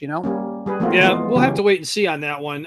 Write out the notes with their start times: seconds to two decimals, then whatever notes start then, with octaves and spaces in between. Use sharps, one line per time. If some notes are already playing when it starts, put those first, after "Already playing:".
0.24 G3 A#3 C#4
0.66 G3 G#4 B4
0.80 F3 A3 A#3 C4 F4 F#4
1.00 E3 G#3 B3 F4
1.36 C#3 E3 F#3 C#4 G4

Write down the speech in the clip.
You know. Yeah, we'll have to wait and see on that one.